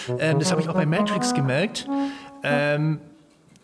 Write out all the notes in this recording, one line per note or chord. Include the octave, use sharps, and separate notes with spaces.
B2
C#3
F#3
D#3
F#3
G#3
G#3
B3
C#4
B3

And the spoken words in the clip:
ähm, das habe ich auch bei Matrix gemerkt, ähm,